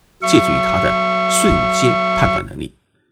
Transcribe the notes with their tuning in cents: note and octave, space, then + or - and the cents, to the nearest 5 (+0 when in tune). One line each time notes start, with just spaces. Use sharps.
F#3 +0 E5 +35 C#6 +0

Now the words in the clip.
借助于它的瞬间判断能力，